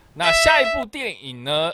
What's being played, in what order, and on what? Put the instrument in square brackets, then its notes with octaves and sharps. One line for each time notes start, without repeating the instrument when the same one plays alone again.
[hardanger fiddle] E5